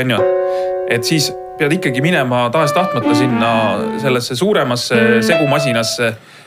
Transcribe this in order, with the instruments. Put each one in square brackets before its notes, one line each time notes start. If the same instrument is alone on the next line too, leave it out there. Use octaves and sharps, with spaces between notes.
[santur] F#4 C5 C#5
[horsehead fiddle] D5
D4 F#4
A#3 G#5
A3 A4
[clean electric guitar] A3
E5